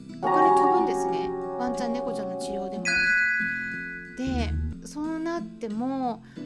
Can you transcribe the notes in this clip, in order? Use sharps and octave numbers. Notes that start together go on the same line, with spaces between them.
F#3 C#4 G4 A#5
F#6 G#6 B6 D#7
D#2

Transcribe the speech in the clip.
お金飛ぶんですねワンちゃん猫ちゃんの治療でも。でそうなっても